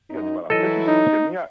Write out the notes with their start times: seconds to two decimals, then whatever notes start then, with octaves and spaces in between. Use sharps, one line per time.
0.10 F#2 D#4
0.50 E3 F#3 E4 A4 D#5
0.87 D#4